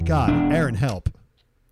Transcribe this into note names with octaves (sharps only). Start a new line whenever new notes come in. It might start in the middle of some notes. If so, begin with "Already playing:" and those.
Already playing: E2
E1 D4